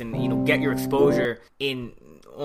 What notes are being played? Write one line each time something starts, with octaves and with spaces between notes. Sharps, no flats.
C3 G3 C4
D3 G3 B3 D4 F4